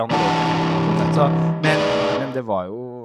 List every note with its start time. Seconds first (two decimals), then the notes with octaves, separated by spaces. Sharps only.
0.11 E3 D4 E4 G4 F#5 A5
1.65 D#4 E4 G#4 A4 B4 D5